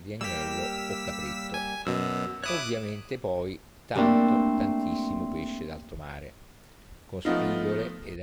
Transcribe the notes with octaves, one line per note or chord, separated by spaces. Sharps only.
G3 A#3 G4 E6 B6
G#5
F#2 B2 E6
E4 C#5 D6 D#6 F#6
G3 A3 A#3 C4 D4
F3 A3 B3 D#4 F4